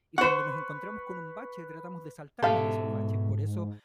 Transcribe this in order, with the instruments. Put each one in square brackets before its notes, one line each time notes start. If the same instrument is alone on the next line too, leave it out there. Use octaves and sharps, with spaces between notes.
[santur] B4 C#6 [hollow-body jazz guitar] C5 F#5
[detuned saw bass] G#2 [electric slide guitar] B2 E5 [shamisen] G4 F5 [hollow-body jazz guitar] A4